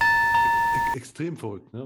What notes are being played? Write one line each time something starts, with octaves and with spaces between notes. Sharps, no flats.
A#5 A6
A#5